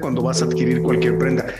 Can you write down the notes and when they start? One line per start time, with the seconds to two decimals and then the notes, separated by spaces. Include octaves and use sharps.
0.12 E3
0.36 B3 F#4 A4
0.60 E3
0.84 B3 F#4 A4
1.07 E3